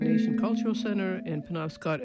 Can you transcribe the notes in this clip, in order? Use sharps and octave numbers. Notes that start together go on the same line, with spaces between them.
A3 B3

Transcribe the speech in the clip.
Nation Cultural Center, and Penobscot